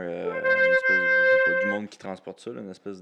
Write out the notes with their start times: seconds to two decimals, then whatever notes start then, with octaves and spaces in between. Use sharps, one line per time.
0.22 A4
0.31 C5
0.41 C5
0.80 C5